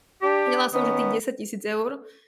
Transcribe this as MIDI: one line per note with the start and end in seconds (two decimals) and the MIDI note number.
0.22 0.65 62
0.22 0.65 67
0.74 1.16 51
0.74 1.16 59
0.74 1.16 61